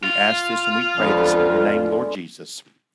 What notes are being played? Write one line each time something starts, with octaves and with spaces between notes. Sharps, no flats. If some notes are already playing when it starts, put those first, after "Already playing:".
F4
F2 D3 G#3 B3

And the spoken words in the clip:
We ask this and we pray this in your name, Lord Jesus.